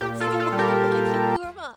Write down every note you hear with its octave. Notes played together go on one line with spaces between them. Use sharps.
A#2 G4
F4 A4
A#2
F4 A4
G3
G4 A#4